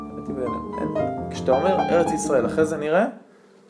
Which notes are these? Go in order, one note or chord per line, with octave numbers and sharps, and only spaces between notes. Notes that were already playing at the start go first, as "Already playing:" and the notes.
Already playing: D2 D6
D3
D2
D#2 C6
G#3
B5
D#3
D#5
C3 F5
F2
F2
G#3 G5
G#5
D3
G5
D2
C2 G#5
D#3
C2
C2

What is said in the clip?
הייתי בהלם. אין, כשאתה אומר ארץ ישראל, אחרי זה נראה,